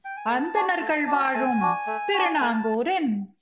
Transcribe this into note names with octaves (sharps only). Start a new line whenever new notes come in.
G5
G#5
A3 A5
D4 F#4
A3
D4 F#4
A3 G#5
D4 F#4
A3
D4 F#4
A3 A5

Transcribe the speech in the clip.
அந்தணர்கள் வாழும் திருநாங்கூரின்